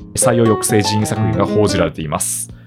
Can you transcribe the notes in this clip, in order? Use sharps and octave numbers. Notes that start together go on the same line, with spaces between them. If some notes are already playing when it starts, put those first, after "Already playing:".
C5
F#4
B3
A5
D#3
A2
C3
G#3
D4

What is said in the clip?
採用抑制人員削減が報じられています。